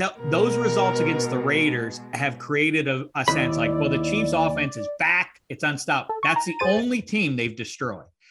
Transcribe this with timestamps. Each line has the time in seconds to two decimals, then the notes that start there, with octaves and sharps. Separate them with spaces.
0.19 B2 G#3 A#4
3.28 D#2 E4 D5 B5
6.09 A4
6.23 C#6
6.36 A#5
6.59 G#4 C5 A6 D#7